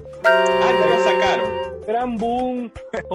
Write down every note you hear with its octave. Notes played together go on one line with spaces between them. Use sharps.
F#3 G4 C5 E5 A#5 F6 G6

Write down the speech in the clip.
Ah, ya lo sacaron. gran boom,